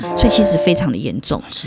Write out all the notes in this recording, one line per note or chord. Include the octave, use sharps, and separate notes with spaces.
F3
G#2
A#3
D3